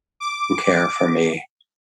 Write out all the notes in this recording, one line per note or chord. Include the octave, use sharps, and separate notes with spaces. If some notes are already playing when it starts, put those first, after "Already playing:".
D6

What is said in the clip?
and care for me.